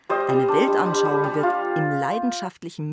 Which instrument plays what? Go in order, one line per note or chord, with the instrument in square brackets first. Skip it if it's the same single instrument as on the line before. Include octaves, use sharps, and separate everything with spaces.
[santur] G3 C5 D#5
G3
D4
G3
G3
G3
G3
F4